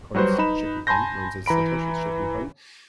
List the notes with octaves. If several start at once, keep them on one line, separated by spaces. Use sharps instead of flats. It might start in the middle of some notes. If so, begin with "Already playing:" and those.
F#3 G3 F#4 B4 C5
D#4 B4 B5 E7
G#5 A5 B5 C6 G6 A#6
E3 A#5 B5 D7